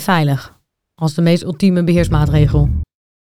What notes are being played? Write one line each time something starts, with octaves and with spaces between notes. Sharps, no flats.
F1
A#1
F2
A1
B1
D#1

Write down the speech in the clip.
veilig. Als de meest ultieme beheersmaatregel?